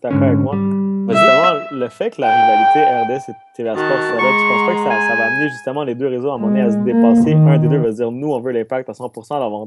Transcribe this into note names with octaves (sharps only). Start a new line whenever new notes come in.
G#2 D3 C#4
G3
E5
G5
D#3 F#4 A5
G#3 F#5 A#5 C6 C#6
G#5
G#3
A#3
D#3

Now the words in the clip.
tu es d'accord avec moi. Justement, le fait que la rivalité RDS et TVA Sport soit là, tu penses pas que ça, va amener justement les deux réseaux à un moment donné à se dépasser? Un des deux va dire nous, on veut l'impact à 100%, alors on va en